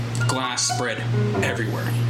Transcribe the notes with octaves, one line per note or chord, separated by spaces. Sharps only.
F6
C#6
F#5
G#3
G2